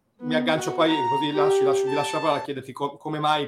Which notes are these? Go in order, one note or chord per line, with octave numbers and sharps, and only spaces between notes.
B3
F#4
A#5
G4
A5